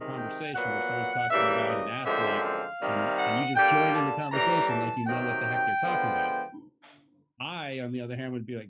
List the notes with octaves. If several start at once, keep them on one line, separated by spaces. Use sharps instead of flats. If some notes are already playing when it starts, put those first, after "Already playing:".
Already playing: C3 D#3 G#3
G5
A#2 F#3 B3 F#5
C#3 E3 G3 A#3 E5
D#5
F#2 D3 F3 G#3 C4 E5
F5
C3 D#3 G3
F#5
D3 G3 A#3 G5
A5
A2 E3 G3 A#5
A5
C3 D#3 F#3 G5
D3 F3 G#3 B3